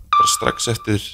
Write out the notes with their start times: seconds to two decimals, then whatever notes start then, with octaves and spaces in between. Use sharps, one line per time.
0.13 D6